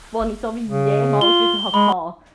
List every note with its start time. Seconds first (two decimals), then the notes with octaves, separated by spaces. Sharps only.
0.68 C#3
1.21 F4 G7
1.74 G#3 B5